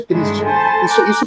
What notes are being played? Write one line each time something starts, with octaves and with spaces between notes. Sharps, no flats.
G2 D3 D#3 G#3 D4 E4
A4 C5 G#5 A5 B5 A6
G#5 A#5 D6 F#6 G6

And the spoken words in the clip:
triste. Isso, isso